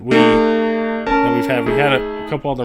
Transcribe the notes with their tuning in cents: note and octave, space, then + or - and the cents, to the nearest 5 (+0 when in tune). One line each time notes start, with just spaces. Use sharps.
A3 +45 D#4 -45 G#4 -40
C#4 +15 A#4 -15 A5 +0
A3 +0 D#4 +30 G#4 +0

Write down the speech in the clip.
we that we've had. We had a, a couple other